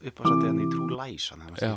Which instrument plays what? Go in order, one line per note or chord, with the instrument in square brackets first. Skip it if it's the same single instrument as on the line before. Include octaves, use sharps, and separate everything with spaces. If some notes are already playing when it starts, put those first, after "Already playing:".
[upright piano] C3 E3 D6